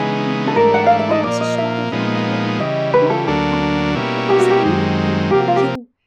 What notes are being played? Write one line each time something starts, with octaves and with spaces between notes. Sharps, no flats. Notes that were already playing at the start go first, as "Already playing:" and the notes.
Already playing: C#3 E3 G#3 B3 D#4 G#4
A4
G#2 E3 A3 D4 A#4
F#5
F5
E5
D#5
A#2 F3 A#3 D5
D#5
E5
A#2 F3 G#3 B3 D#4
C#3 E3 G3 D#5
B4
A4
D2 D3 F#3 A#3 D4 A4
B2 G3 A#3 C#4 E4
G4
F#4
G4
F#2 D#3 G#3 C4
C3 F3 A#3 G4
F#4
F4
G4